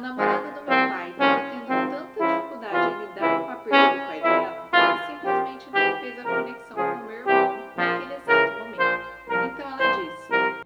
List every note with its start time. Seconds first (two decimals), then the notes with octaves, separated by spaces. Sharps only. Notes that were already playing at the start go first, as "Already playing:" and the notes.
0.17 G#1 G#2 F3 G#3
0.67 C2 A#2 F3 C4
1.18 C2 A#2 F3 C#4
1.68 G#1 G#2 F3 C4
2.19 C#2 C#3 F3 E4
2.70 E2 C3 E3 F4
3.21 C#2 C3 E3 E4
3.72 E2 C3 E3 C#4
4.22 F2 E3 E4
4.72 G#1 G2 E3 F4
5.23 A#1 A#2 F3 G4
5.74 G#1 G#2 E3 G4
6.24 C#2 C3 F3 A#4
6.75 C#2 C#3 F3 G#4
7.26 C2 C3 E3 G4
7.76 A#1 A#2 F3
8.28 C#2 C#3 E3 A#4
8.77 A#1 A#2 F3 C5
9.28 C2 A#2 F3 A#4
9.78 C2 C3 E3 C5
10.29 C2 C3 F3 A#4